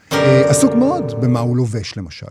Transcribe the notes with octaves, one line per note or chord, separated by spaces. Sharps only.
F#2 B2 D3 G4 A#4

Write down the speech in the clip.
עסוק מאוד במה הוא לובש, למשל.